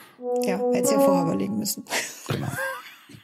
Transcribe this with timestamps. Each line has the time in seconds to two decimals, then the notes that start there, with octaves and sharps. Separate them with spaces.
0.21 B3
0.52 B3
0.84 C#4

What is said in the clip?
Ja, hättest ja vorher überlegen müssen. Genau.